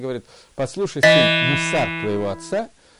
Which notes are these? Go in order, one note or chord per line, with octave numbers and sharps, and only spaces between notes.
E3 D#5 A6 B6